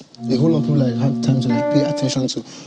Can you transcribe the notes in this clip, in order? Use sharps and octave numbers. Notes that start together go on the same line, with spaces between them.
B2 A#3
D4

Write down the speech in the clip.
a whole lot of people like have time to like pay attention to.